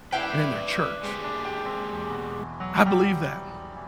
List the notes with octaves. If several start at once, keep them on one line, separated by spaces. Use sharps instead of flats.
E4 B4 D5 F5 G5
G#3 G4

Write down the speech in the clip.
and in their church. I believe that.